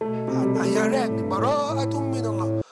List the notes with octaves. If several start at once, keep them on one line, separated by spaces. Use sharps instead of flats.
B2 A3
C3
G3
A3
G3
A3
A2
G2
A2
A2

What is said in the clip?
พลาดอายะแรกนี่บารออะตุมมินัลลอฮ์